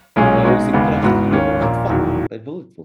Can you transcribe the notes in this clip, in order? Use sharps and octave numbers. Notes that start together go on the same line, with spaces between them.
B1 A#2 G#3 C#4 G#4
B2 G#3 D#4 F#4
E1 D#2 C#3 G#3 B3
G#1 G#2 E3 B3 F#4
D#2 D#3 A#3 C#4
A#1 A#2 A#3
E1 E2 D#3 F#3